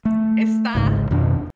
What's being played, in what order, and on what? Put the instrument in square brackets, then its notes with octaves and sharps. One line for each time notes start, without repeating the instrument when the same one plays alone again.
[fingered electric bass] A3
G#1 C#2 G#2
F2 B2 D#3 D4